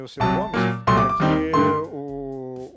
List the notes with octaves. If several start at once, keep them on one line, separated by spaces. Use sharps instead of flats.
C2 C3 F#3 A5
A#2 F#3 A#3
C2 A#2 F#3 A3 C6
D6
D6
D#2 D#3 G3 C4 D#4
G2 D3 A3 C6